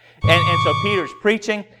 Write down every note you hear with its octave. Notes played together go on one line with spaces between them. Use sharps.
G#2 B2 D#3 C#6 D6